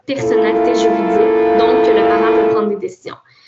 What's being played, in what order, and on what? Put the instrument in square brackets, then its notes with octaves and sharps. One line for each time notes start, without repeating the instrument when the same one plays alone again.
[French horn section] C#3 A#3 E4 F4 A4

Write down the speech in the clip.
personnalité juridique, donc que le parent peut prendre des décisions.